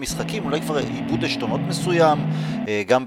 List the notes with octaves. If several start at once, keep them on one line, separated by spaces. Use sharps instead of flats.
E3 A#3 C#4
E3 A#3 C#4
B2 A#3 C#4
B2 A#3 C#4
C#3 E3 G#3 C#4
C#3 E3 G#3 C#4
D#3 G#3 B3
G#3 B3